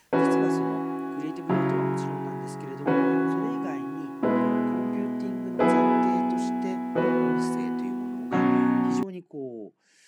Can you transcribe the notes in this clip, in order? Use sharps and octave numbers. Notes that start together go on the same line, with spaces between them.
E3 C#4 F#4 B4
C#3 F#3 E4
E3 C#4 F#4 B4
B2 G#3 E4 B4
F#3 B3 E4 G#4 B4
E3 B3 F#4 B4
B2 F#3 C#4 F#4